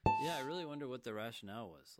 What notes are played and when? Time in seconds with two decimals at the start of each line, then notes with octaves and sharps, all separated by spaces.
0.06 A5